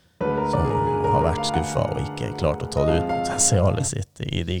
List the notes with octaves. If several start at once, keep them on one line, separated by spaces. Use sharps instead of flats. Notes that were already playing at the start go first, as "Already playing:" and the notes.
D2 D3 G#3 B4
A#4
D5
G#4
A#4
G#4
A#4
A#4
F5
F#5
D#5
F2 F3 G#3 F5
F5
F5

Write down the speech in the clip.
som har vært skuffa og ikke klart å ta det ut potensialet sitt i de